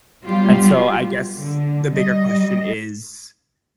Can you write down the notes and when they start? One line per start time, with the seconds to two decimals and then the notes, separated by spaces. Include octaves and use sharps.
0.24 F#3 G3 B3 F4 G4
1.37 D3
1.92 G3 D#5